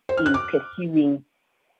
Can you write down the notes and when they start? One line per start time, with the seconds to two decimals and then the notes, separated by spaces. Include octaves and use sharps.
0.09 C5
0.17 F6
0.26 F#6
0.34 D6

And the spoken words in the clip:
in pursuing